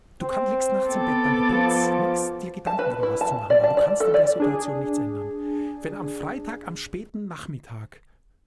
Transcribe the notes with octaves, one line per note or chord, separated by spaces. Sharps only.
C4
B3 A4 D6
F3
A5
B4
E4
A5
D5
A5
D5
A4
D5
D4 G#4